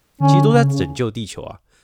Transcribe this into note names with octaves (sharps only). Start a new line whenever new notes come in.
D3 C#4
C#3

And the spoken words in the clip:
其实都在拯救地球啊。